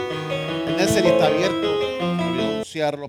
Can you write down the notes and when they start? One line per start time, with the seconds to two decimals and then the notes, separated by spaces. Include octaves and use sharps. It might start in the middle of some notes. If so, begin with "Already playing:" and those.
Already playing: B3 F#4
0.10 D#3
0.30 C#4
0.48 E3
0.68 E3
0.87 A3
1.05 C#4 C5
1.24 D#3
1.43 E4
1.62 G#3
1.81 C4
2.00 F3
2.19 E4
2.38 A3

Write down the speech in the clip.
El nursery está abierto, se me olvidó anunciarlo